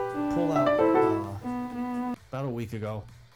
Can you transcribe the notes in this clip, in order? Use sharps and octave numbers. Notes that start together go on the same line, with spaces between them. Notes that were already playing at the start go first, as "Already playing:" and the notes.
Already playing: G4 B4
D4
E5
D5
E4 A4 C5
F#4 A4
B3
B3